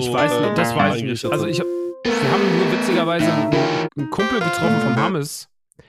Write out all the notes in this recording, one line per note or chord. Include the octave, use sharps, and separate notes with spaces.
D4
G#3
A#2
G2
F4 C5
A3 B3 A#4
G4
E4
A2 D#4 E5
E3 F4 G4 A#4
D#4
G4 C5
F4 B4 C5
A#2 A3
A2 C4